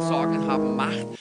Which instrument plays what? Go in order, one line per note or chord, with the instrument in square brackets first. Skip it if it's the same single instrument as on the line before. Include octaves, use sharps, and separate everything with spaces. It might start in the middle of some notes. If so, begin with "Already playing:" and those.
Already playing: [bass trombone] E3
[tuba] G#3
[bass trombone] D#3
A#2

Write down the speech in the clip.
Sorgen haben Macht,